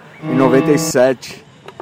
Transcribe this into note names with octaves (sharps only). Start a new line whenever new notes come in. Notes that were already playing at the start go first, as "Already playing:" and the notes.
D#3 E3